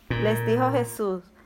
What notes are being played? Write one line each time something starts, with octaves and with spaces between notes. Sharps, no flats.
A#2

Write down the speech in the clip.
Les dijo Jesús,